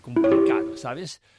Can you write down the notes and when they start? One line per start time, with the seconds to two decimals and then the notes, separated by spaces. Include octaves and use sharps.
0.16 E4
0.24 C#5
0.32 G4